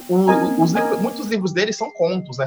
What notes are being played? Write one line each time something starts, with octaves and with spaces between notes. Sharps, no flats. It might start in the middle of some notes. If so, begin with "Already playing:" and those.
Already playing: B3
C4 A#4 D#5 G#5
C#4
A#3 C4
A#4 D#5 G#5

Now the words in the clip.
O, os livros, muitos livros dele são contos, né?